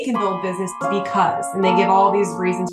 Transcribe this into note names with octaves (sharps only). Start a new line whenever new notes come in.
G#5 B5 C6 D6
C#4 F5
A#3 A4